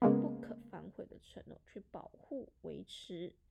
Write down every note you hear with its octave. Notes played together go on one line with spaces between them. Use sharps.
C#3 G#3 A#3 B3